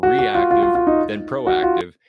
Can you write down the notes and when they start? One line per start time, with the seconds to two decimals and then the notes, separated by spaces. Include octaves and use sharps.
0.03 F#4
0.19 F#4
0.35 F4
0.51 F4
0.63 F4
0.75 F4
0.87 D#4
1.47 F#4
1.63 F4